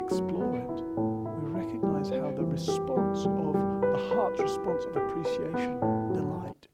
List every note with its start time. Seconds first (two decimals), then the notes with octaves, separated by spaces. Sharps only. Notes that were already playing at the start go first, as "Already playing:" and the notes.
Already playing: F#4
0.11 F#3
0.40 B3
0.69 E4
0.97 A2
1.26 E4
1.54 E4
1.83 G3
2.11 C4
2.40 E3
2.68 G4
2.96 G3
3.25 G3
3.54 G3
3.82 B4
4.11 B4
4.39 G4
4.68 B4
4.96 G4
5.25 B4
5.54 B3
5.82 A2
6.10 F#3